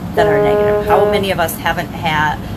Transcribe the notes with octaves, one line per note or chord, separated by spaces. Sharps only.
G#3
G#3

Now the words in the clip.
that are negative? How many of us haven't had